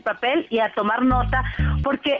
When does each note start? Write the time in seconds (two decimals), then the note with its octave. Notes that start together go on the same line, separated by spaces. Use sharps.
1.11 G#1
1.59 D2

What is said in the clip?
papel y a tomar nota, porque